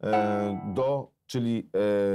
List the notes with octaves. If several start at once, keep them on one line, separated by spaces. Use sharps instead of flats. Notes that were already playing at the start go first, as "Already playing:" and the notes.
G2 E4 F#5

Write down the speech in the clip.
Do, czyli